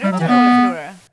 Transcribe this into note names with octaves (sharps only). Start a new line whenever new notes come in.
G3
F#3
E3
B3